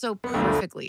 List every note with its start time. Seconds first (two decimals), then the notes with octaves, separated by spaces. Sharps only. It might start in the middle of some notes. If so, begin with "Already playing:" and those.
0.24 B3
0.34 D2 D3 F3 A3